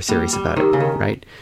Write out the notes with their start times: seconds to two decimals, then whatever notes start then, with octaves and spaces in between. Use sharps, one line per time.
0.09 G3 A#3
0.33 G3
0.56 D#3 D#4 G4
0.73 C#3
0.80 D#3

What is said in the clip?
serious about it, right?